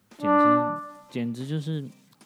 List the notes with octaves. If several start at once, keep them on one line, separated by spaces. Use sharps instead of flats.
D4